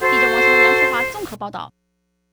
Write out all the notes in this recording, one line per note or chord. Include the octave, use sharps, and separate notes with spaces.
F#4 A4 C5